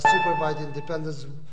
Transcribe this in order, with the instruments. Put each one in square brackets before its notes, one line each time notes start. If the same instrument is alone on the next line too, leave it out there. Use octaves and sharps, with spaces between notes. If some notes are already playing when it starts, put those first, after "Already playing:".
[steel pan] A5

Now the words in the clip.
supervised independence